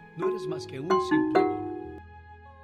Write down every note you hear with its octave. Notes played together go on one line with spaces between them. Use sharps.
F#4
F#4 G5 C6
D#4
F4 G4 A#4 F#5